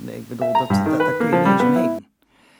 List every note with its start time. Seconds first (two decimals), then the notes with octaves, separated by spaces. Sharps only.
0.41 E5
0.55 A#5
0.70 G2
0.86 D#3
1.00 B4
1.20 A#3
1.33 F3
1.45 G3
1.60 B3
1.76 E4